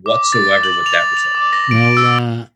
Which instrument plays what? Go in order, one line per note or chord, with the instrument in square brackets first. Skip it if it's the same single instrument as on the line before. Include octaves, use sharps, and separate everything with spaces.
[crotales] D6
A6
F#7
F7
F7
D6
A#6
D7
E6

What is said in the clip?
whatsoever with that result. Well, uh,